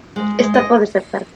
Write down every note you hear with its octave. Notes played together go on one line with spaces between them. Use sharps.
G#3
G#3
D#5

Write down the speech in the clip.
Esta pode ser parte.